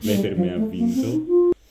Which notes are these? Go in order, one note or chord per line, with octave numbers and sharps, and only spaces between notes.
A3
G3
F3
A3
A#3
C4
D#4
F4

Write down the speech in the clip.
lei per me ha vinto.